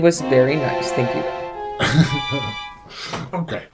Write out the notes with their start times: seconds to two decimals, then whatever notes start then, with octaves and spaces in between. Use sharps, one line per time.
0.17 A#3 C4 D#4 F#4 C5
0.49 F4 F#4 C5 E5 G5 A5
1.53 G#4
2.03 G#5 B5 D6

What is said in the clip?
was very nice. Thank you. Okay,